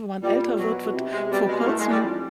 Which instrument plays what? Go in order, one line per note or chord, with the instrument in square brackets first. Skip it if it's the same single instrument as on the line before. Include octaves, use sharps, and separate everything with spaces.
[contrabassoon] A#2 [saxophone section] G3
[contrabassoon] B2 [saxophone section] F#3
[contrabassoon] C3
[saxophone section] G#3
[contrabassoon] B2 [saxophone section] G3
[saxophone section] G#3
A#3
[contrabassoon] A2 [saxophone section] A3
[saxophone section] G#3
G3
[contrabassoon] F2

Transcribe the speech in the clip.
Wenn man älter wird, wird vor kurzem,